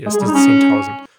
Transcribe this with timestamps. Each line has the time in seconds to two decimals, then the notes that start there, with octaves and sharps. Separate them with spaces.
0.06 G#3
0.13 G#4
0.20 G3
0.27 D#4
0.34 C#4